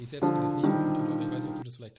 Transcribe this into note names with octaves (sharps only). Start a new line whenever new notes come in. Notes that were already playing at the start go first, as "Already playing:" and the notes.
D3 F3
D#3 G3